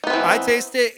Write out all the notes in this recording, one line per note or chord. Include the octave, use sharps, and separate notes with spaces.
E3 B3 C4 D#4